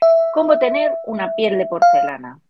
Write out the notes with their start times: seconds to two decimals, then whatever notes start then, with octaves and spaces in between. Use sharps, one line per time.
0.02 E5
1.82 F5